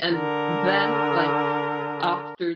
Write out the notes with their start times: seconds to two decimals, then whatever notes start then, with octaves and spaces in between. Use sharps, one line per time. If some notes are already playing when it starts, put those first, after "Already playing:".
0.12 D3 A#4